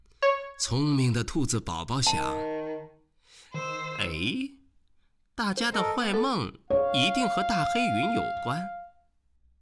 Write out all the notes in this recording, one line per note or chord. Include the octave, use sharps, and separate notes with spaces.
C#5
D#3 A5
D#3 C5 E6
C5
A4 A#4 D#5
B3
A4
C#5 F5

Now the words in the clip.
聪明的兔子宝宝想：“哎，大家的坏梦一定和大黑云有关。”